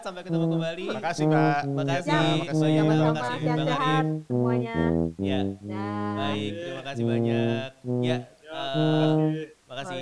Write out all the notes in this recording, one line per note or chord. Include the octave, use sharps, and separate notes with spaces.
E3
D#3
C#3
D#3
D#3
D#3
D#3
B2
E2
G2
G#2
A#2
B2
D#3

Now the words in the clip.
Sampai ketemu kembali. Makasih Mbak. Makasih, Ya, Mbak makasih. Yana. Sama-sama makasih, Bang Arif. semuanya. Ya, Dah. baik. Terima kasih banyak. Ya, Ya, terima eh, kasih. makasih.